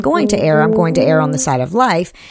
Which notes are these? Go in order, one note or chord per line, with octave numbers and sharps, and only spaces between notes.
G#3
A3
C4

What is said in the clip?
going to err, I'm going to err on the side of life,